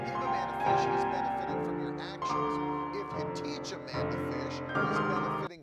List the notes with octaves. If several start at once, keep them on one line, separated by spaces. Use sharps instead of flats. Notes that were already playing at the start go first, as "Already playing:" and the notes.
Already playing: C2 A#2 G3 C4 F5 G#5
C6
G5 A#5
G#5
C2 A#2 G3 C4 G5 A#5
D2 D3 F3
C6
D2 D3 F3 A#5 D6
F1 F2 D3
F1 F2 D3
G6
D2 C3 D#3 G#3 D6 F6
F6
C6 D#6
A#5 D6